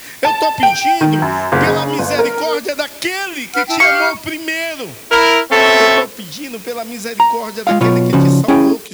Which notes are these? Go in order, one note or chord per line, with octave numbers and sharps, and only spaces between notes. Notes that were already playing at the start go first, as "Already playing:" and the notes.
A5
G5
D#3
F#2
F#1
C#3
G1
A#4
B4 F#5 F6
E4 G5 A5
G4 F5 C#6 F6
E4 A#4
B2 C4 C#4 A4 E5
A#5
G#3 F4 F5
B2 F#3 F4 C#5
C#3 F3 C#4 F#4
C#4 E4 G#4 G5